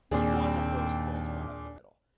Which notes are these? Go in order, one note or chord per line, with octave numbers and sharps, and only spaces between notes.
D#2 A#2 C4 D4 G#4